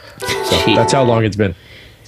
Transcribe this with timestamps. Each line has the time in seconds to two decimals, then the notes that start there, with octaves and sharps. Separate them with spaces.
0.22 G4 B4
0.34 F#4 A4
0.47 E4 G4
0.60 F#4 A4
0.73 F#4 A4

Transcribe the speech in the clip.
So Jeez. that's how long it's been.